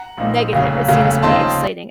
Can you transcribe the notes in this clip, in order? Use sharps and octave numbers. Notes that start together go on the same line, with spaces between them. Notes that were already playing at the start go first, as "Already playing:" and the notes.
Already playing: F#5 A#5
A#1 A#2 F3 C4 D#4
F1 D#2 C#3 F#3
F1 D#2 C#3 A3
D#2 C#3 F3 C4 D#4 A5 C6